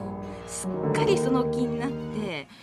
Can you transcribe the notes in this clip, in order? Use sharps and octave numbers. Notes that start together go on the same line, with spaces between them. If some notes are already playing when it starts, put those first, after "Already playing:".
Already playing: A#1 G2 A#2
F#3
D#3
D2 D3
D#2 D#3